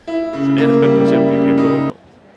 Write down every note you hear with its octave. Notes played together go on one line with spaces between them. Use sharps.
E4
C#3
A#3
G3
E4
C#3
D#4